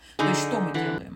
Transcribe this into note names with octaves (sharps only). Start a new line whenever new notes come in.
D3 D#4 G#4 D5 A#5
D3 E3 F#5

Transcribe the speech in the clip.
То есть что мы делаем?